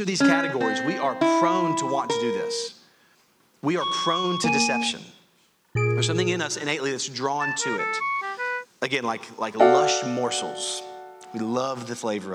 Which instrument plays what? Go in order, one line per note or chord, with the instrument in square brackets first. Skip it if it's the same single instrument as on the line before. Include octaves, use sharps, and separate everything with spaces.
[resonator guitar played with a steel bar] C#4
C4
E4
A#4
[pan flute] C#6
[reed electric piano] A#3 [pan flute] G#5
[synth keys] A#2 G#4 D7
[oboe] A5
A#4
A4
C#6
G4
B4
[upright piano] F#4 A4 D5 F5 F#5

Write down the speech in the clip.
of these categories, we are prone to want to do this we are prone to deception. There's something in us innately that's drawn to it. Again, like, like lush morsels. We love the flavor